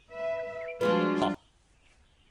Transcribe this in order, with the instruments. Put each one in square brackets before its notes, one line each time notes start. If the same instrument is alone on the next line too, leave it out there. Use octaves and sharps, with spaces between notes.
[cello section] B4 E5
[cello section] F3 G3 G#3 [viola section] D4 F4 [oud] F#4 G#4 B4